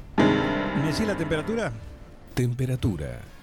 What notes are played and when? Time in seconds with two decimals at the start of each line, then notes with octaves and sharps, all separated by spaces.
0.18 G2 C3 D#3 G#3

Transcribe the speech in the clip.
¿Me decís la temperatura? Temperatura